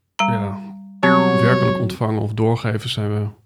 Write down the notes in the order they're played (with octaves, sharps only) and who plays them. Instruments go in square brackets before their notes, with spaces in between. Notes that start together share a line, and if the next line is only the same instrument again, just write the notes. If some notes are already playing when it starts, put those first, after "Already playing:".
[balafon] G3 A#5
[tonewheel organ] B2 G3 [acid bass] F#3 [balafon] C4 [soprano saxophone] C#5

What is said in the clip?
ja, werkelijk ontvangen of doorgeven, zijn we